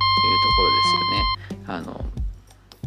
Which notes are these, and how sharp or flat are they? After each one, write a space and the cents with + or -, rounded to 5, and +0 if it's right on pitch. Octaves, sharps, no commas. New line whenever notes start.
C6 +15
C6 +0